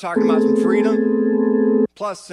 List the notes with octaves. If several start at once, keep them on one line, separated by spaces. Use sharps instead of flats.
A3 B3 C4 G#4 A4